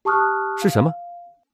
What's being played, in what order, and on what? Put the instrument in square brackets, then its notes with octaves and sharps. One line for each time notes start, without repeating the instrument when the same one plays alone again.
[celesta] G4 A5 C#6 D#6 F6 F#6
F5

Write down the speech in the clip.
是什么？